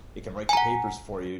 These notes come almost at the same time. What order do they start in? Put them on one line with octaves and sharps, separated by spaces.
G#5 A#5 F#5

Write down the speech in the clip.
it can write your papers for you.